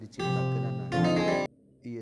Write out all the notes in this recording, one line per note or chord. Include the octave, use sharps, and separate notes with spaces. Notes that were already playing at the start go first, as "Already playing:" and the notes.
C3 F3 C4 G4
D3 F3 C4 F4
D#4
G#3
G3